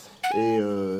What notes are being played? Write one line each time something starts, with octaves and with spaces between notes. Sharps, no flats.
F#5
G#5